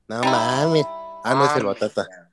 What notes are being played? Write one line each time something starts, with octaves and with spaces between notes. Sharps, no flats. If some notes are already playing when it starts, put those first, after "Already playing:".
G3 D#4 E4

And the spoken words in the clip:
No mames. Ah, no es el ah, batata.